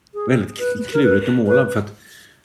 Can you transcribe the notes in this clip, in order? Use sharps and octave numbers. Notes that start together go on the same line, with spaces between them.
G#4
B4
A#4
B4
B4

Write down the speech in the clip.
Väldigt klurigt att måla för att